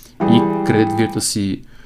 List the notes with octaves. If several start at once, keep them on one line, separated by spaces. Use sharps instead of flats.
E3 G3 G#4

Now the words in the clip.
eingeredet wird, dass sie